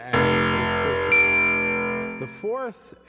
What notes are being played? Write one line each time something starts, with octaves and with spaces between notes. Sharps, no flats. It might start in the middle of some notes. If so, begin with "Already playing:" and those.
F1
D7